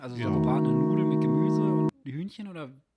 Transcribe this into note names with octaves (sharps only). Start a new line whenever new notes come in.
D#3 A3 D#4 F#4